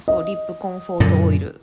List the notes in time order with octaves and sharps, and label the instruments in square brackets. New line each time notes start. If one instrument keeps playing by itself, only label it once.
[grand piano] D#5
[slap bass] F#2 A#2 D3